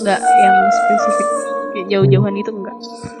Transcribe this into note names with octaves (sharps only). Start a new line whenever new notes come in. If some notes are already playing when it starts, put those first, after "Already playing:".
F#5
F5
D5
C#5